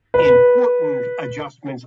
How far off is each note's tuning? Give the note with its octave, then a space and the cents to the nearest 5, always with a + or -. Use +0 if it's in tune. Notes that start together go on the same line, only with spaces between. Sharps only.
B4 -10